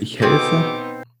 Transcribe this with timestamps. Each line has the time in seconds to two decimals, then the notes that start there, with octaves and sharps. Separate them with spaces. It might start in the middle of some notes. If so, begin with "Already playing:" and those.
0.22 B3 C4 D#4 F#4 G#4 C5 G5 D6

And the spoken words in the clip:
Ich helfe,